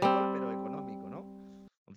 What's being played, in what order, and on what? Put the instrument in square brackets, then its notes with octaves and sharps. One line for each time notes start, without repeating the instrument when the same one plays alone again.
[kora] G3 C4